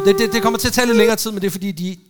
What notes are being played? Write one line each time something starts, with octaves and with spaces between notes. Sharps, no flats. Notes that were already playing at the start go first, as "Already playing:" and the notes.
Already playing: G4
A#4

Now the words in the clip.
Det, det, det kommer til at tage lidt længere tid, men det er fordi, de,